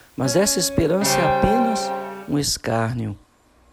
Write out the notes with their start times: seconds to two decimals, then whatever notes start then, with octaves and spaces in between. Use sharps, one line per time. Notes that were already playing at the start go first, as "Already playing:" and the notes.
0.24 C#4
1.01 C#3 G3 C5 G5